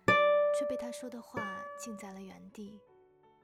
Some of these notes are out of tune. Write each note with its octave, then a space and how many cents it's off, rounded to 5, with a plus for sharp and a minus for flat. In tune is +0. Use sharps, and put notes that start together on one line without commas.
D5 +0
D5 -35